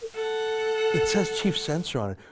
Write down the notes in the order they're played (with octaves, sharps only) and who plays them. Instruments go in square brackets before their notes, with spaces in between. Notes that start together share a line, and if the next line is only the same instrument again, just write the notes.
[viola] A4 F#5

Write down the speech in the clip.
that says chief censor on it.